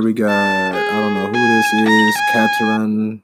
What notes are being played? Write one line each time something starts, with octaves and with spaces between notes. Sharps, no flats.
A5
G#4
G#5
A#5
G#5